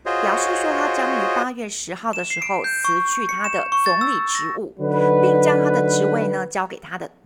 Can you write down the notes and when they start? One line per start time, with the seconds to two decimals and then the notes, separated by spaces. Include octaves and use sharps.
0.06 F4 F#4 G#4 C5 C#5 D#5
2.13 E7
2.30 C7
2.42 D7
2.64 G6
2.85 C#6
3.29 C#7
3.44 E7
3.72 C#6
3.86 A6
4.01 E6
4.35 A#6
4.80 D3 F#3 D#4 B4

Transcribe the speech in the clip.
表示说，他将于八月十号的时候辞去他的总理职务，并将他的职位呢交给他的。